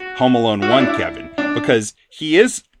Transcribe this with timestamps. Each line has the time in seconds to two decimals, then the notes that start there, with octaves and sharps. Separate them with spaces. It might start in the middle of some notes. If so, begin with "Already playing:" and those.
Already playing: F#4
0.62 F#4
0.71 E4
0.80 D4
0.89 E4
1.38 D4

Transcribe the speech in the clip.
Home Alone 1 Kevin, because he is